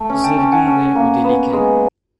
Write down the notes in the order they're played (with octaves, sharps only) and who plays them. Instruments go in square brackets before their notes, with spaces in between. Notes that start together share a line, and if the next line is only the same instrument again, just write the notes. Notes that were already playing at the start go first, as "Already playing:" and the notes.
Already playing: [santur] A3
C#4
[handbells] G5 A5
[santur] C#4 [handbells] G5 A5
[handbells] F#5 G#5
[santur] C#4
A#3
B3
G#3